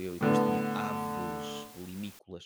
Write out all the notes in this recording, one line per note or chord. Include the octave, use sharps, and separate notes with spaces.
A2 D3 B3